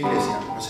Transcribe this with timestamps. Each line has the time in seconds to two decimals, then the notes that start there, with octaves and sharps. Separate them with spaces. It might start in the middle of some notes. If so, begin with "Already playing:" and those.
0.03 D3 G3 B3 B5
0.17 B5
0.28 A#5
0.49 G5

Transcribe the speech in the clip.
iglesia, nos